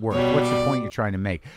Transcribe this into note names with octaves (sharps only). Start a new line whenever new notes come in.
B2 G3 C#5
D5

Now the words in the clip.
worth? What's the point you're trying to make?